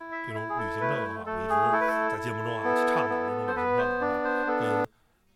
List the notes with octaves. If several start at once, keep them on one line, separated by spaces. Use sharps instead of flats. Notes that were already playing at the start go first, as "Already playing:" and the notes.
Already playing: E4
E5
E4
G#4
A4
A3 B4
A3 A4
G#4
E4 A4
B4
A4
E4
B3
B3
C5
B3 B4
C5
D4 D5
C5
B3 A4